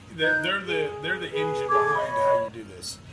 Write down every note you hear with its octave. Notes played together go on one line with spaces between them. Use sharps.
D#4 F#6 G6
G#4
G#4 B4
G#4 A4 D6 G#6
C#5 D#5 B5